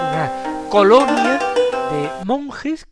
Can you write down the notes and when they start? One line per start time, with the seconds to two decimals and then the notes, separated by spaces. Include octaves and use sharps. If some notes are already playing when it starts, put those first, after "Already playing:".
Already playing: B3 C4
0.13 G3
0.45 D#3
0.76 D#3
1.00 C4
1.08 D#3 D4
1.17 G4
1.24 F4
1.40 B3 G4
1.56 B4
1.72 C3 C4
2.04 C3